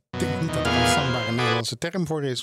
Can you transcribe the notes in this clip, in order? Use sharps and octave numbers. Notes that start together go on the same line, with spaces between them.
F#2 B2
E2 D#3
E2 A#2 B3 F4 G#4 F5
C5
F#4 A4 B4 G#5 D6 D#6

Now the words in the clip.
denk niet dat er een gangbare Nederlandse term voor is.